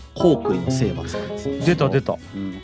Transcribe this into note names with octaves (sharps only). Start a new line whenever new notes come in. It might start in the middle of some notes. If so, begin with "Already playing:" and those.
G3 E4
A#3
G#4
C3 A#4
C3
E2
E2
G#3 C5
G#3
C#3
G#3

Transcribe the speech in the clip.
高句麗の征伐なんですよね。出た出た、うん。